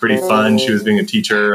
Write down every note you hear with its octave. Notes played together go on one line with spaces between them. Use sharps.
C3
F#3
C3
C3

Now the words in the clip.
pretty fun. She was being a teacher.